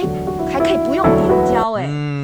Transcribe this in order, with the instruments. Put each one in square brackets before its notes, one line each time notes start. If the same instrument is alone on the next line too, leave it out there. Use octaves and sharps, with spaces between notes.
[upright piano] E1 D2 D3 F#3 F#4
F#4
E4
E4
E1 D2 D3 F#3 E4 A4
F#4 B4